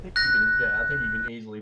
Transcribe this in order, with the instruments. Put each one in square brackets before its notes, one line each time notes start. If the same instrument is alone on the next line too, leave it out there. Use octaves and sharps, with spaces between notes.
[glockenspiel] F#6 A#6